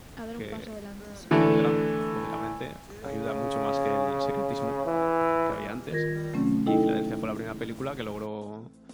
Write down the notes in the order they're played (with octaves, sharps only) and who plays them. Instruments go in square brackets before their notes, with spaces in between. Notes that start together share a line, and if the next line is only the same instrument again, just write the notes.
[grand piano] D3 E3 A3
[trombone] C#3
E3
[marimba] D#3 F4 A#4 G#6 A#6
C3 F#3 A3 C4 C#4
D#4 E4 A4 D#5 G5